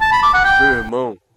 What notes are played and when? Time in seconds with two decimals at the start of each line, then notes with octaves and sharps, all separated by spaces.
0.01 A5
0.12 B5
0.23 D6
0.34 F#5
0.45 G5